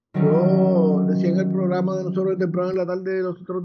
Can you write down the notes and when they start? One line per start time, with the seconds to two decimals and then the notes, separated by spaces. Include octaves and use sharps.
0.14 D#3 E3 F#3 G3 C#4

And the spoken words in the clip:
Yo decía en el programa de nosotros de temprano en la tarde de los otros